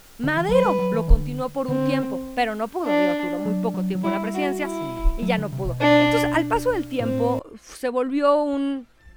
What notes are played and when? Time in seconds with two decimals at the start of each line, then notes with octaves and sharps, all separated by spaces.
0.23 D3
0.36 E3
0.49 F#3 B4
0.65 G3
0.79 F#3
0.94 E3
1.08 D3
1.68 D3 C4
2.86 D4
3.45 F#3
3.74 F#3
3.95 F#3
4.04 G3 E4
4.34 F#4
4.63 E4
5.22 F#3
5.37 D3
5.52 C3
5.67 B2
5.81 D4
7.00 A2 C4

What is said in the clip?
Madero lo continuó por un tiempo, pero no pudo, digo, duró muy poco tiempo en la presidencia Sí. y ya no pudo. Entonces, al paso del tiempo, se volvió un